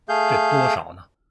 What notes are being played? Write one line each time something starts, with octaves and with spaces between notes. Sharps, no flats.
A3 G#4 F5 G6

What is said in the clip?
这多少呢